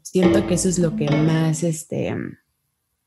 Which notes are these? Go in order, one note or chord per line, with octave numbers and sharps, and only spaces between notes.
G1 E2 A2
A3
C#3 F3 A3 C4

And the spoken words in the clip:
Siento que eso es lo que más, este,